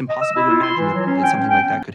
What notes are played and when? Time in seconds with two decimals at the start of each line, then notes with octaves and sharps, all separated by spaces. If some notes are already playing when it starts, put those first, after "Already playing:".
0.09 D#5
0.21 E6
0.37 E4
0.50 F4
0.63 C6
0.76 E3
0.94 F#3
1.06 C#4
1.23 G5
1.38 C#4
1.50 G5
1.64 B3